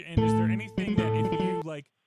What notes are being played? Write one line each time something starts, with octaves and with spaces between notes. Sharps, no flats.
A2 A3 A4
F#3
G#3
A2 A3 A4
F#3
E3
F#3